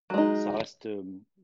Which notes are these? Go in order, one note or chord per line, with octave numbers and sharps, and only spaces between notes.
F#3 G#3 D#4